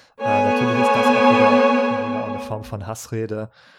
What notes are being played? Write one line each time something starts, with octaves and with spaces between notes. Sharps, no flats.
A3 B3 C#5 G#5